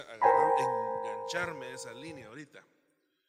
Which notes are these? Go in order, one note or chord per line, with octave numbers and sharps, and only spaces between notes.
A#4 C5 G5 G#5 A#5 B5